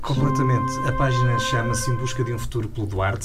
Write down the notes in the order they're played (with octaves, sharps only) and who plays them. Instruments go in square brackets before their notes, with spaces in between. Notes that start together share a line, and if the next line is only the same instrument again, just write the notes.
[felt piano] C3 [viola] C5